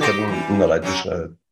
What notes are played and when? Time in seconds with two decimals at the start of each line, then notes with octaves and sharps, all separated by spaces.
0.01 D#4 G4 C5 D6 A#6 D7
0.28 E3 G3
0.82 C3 F#3 C#4